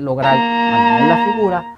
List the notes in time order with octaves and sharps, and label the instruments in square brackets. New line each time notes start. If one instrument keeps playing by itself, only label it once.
[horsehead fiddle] A#3 A#5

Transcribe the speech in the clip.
lograr mantener la figura